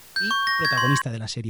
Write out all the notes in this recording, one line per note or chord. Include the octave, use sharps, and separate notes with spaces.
G6
C#6
A#6
G#6
C6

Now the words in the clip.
y protagonista de la serie.